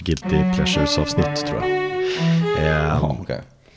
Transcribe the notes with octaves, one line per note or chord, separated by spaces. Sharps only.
F#3
D4
D3
F#4
E3
G#4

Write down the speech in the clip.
Guilty Pleasures avsnitt tror jag. Eh, Aha, okay.